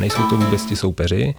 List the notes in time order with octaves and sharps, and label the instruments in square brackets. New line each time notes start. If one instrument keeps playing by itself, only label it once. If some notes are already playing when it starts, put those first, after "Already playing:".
[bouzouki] A4
[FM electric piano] A3 [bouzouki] E4 G4
[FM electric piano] A3 [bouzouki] C4 E4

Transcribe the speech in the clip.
Nejsou to vůbec ti soupeři.